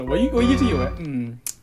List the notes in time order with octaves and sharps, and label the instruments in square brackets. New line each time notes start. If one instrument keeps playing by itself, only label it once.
[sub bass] A#1 [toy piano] F4 C5
[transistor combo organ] F#2 D6